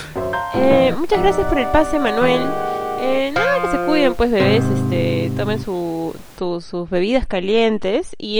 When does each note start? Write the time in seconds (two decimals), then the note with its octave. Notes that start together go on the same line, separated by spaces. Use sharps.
0.16 F#2 C5 E5
0.33 F5 A5 A#5 C6 G6
0.54 C2 G3 A3 F4
0.71 A#1 E2 D#4 B4
1.12 A#1 G#2 C3 D#4 D5 E5 F#5
2.21 A#2 D3 E3 G#3 F4 G4 C#5
3.36 F3
4.40 G#2 C3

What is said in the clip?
Eh, muchas gracias por el pase, Manuel. Eh, nada, que se cuiden, pues, bebés, este, tomen su, tu- sus bebidas calientes y